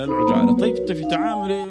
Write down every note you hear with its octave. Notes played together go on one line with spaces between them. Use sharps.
D#4 A4 C5 B5 D#6
F#3 A#3 B3 B4 A#5
F#4 A#4 B4 C#5
D#4
D4 D#4 F5
D5 G#5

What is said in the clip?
العجالة، طيب في تعامله